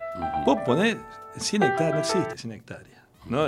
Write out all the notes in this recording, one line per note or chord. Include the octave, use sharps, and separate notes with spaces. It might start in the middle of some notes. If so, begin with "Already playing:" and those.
Already playing: E5
G5
G5
E5
D5
A4
G4
E4
E4
A4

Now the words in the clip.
Vos ponés 100 hectáreas, no existe 100 hectáreas, ¿no?